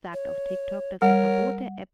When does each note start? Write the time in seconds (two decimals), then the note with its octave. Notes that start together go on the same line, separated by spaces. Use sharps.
0.13 C#5
1.02 G3 A#4 C#5 F#5